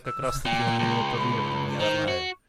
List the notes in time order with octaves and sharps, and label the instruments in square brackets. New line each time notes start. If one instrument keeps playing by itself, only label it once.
[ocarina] E6
[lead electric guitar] A#2 [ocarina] G5
[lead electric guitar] C#2
[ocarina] B5
[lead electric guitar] D#3 [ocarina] C5
[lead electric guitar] F#4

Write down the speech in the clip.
как раз-таки не турнирная Я карта. знаю.